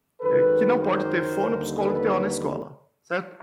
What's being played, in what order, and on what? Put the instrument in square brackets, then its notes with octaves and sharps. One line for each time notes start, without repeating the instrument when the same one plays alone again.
[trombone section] F#2 D#3 G#3 A4 B4
A#4 C5
D#2 D3 G3
A4 B4